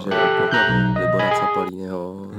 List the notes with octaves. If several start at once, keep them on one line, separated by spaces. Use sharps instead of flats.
G4 A4 E5 F#6
A#5 F#6 G6
B1
D#5
D#5 G#5 B5
G#4